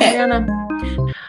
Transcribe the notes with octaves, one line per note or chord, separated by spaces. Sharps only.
C5
A#1
G#3
D#4
C2
C3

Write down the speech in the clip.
it. Diana.